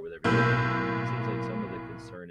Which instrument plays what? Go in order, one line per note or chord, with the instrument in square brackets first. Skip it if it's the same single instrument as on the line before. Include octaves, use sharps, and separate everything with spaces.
[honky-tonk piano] B1 A2 A#3 E6 G6